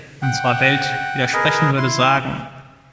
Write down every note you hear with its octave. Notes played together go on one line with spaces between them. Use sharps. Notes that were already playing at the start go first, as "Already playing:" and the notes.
F#5 G5
G#4 A#4 B4 D#5
E4 C6